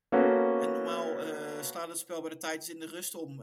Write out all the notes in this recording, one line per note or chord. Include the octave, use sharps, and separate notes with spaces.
A#3 B3 C#4 F#4 A4